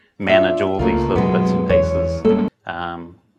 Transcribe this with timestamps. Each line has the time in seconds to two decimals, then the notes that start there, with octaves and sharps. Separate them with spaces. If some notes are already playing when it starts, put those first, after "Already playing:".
0.27 D4 F4 E5
0.79 C#2 A3 A#3 F4
1.15 F#2 B2 F#3 G#3 B3
1.69 E2 C#5
2.25 G3 G#3 A#3 C#4 A4